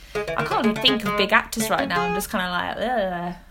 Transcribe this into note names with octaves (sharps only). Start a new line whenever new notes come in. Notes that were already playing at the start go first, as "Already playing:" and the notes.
G#3
E3
D#3
F#3
G#3
A3
G#3
G#3
A3
C#4
G#4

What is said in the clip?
I can't even think of big actors right now. I'm just kind of like, Ugh.